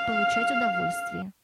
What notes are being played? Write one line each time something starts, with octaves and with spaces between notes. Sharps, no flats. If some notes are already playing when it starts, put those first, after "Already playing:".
Already playing: F5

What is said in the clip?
получать удовольствие,